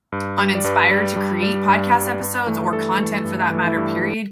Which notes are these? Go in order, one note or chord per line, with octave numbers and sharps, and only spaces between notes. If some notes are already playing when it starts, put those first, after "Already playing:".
G2
G3
D5
G2 B4
G3
G2
G3
G2
G3
G2
E3 A3
G2 A4
E3 A3
G2
E3 A3
E4
G2 G4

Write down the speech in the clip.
uninspired to create podcast episodes or content for that matter, period.